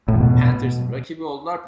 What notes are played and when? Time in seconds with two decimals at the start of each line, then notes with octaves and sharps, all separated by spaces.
0.08 A2
0.14 E2
0.20 B2